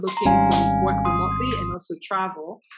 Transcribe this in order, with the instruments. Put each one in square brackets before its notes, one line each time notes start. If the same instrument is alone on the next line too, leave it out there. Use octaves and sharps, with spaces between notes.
[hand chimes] C6
A#5
[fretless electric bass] G#1 G#2 G3 C#4 [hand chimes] F5 G#5
[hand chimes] C6 D#6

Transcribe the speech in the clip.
looking to work remotely and also travel